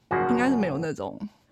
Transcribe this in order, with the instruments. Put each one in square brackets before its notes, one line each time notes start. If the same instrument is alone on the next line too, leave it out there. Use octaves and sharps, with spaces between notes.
[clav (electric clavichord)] G#1 F#2 C#3 F3 A#3 [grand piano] F#4